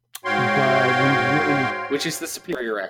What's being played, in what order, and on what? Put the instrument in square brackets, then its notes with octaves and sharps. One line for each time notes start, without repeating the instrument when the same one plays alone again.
[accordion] G#2 F#4 C#5 F5 G5 C6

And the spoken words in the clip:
but we really Which is the superior X.